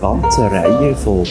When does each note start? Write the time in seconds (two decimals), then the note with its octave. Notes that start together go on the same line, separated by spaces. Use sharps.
0.23 A#4
0.65 D5